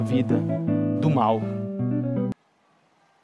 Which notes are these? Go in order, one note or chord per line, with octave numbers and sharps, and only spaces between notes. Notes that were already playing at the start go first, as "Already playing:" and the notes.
Already playing: A2
B3
E3 B3 D4
C#4 E4
A2 B3 D4
A2
G3
B2
D4
C#4
G3 B3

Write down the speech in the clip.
vida do mal.